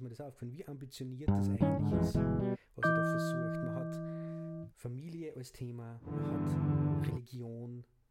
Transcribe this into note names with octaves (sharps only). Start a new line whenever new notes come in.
G2
G2 D#3 C#4
G#2 D3
A1 F2 E3 G#3
G1 B2 E3 G#3
B2 G3
E3 E4 D#5 D6 G6
E2 G2 D3